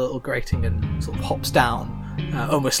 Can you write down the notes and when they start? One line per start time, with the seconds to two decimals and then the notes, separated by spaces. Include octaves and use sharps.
0.52 E2
0.82 C#2 F#2 D#3 G#3
1.13 D1 F#2 A3 C4
1.59 G1
2.18 D3 F3 F#3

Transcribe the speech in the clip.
little grating and sort of hops down, uh, almost